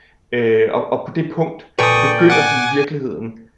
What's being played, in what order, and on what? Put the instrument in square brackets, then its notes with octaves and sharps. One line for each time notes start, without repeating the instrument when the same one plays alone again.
[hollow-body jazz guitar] A#2 A4 B4 [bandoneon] D5 G5 [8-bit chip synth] C#6 D#6
[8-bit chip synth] F#5 D6 [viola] G#5